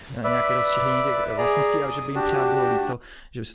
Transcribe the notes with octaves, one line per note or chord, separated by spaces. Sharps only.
B4 D5 E5
G#4 D5 A#5
D#6
D4 F#4 G4 A5